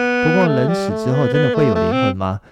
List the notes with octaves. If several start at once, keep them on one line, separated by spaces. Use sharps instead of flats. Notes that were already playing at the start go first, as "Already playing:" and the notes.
Already playing: B3
A3
G3
A3
B3
B3
A3
A3
C4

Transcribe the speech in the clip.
不过，人死之后真的会有灵魂吗？